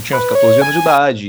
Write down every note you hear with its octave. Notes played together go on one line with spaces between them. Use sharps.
B4
C#5
G#5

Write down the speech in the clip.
tinha uns 14 anos de idade